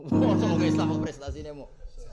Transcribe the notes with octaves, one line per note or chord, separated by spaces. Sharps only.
G#2 D#3 F3 A#3 D#4 A#4
D#3